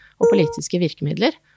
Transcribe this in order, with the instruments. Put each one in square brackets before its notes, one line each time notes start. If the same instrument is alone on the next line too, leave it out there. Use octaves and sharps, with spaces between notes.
[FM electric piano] A#4